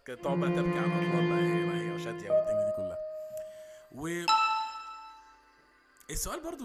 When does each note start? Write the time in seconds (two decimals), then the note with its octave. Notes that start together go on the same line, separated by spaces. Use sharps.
0.21 D3 E3 F3 F4
2.30 D#5
4.28 A5 E6